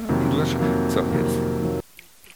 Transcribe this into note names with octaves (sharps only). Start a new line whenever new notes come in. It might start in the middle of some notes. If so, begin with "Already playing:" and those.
F2 C3 D#3 F#3 A#3
F2 C3 D#3 F#3 A#3
F2 C3 D#3 F#3 A#3
C3 D#3 F#3 A#3